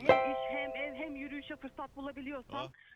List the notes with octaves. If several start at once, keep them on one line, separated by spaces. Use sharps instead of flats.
C5 E5 G5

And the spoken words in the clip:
hem iş hem ev hem yürüyüşe fırsat bulabiliyorsam Oh.